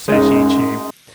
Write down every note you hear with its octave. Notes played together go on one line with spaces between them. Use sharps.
F#2 G#3 D#4